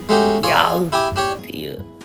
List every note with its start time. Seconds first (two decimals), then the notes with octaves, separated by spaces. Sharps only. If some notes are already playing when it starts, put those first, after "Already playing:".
0.09 G#3 A3 C#4 D#4 F#4 G4
0.43 F4 G#4 C#5 D5
0.92 E4 G4 G#5 D6 D#6
1.16 D4 G4 C#5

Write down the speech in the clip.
やうっていう。